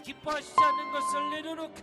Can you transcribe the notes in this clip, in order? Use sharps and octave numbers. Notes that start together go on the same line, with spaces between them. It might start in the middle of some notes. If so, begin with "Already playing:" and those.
C6